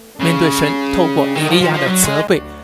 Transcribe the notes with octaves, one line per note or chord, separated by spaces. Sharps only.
C#3
D#3
F3
F3
F3
F#3
G#3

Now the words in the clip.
面对神透过以利亚的责备。